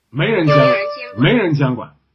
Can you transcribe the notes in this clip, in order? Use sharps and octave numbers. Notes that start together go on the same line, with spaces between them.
D5